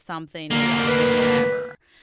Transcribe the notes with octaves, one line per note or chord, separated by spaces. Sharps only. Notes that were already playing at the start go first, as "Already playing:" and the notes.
D2 D3 A#3
B4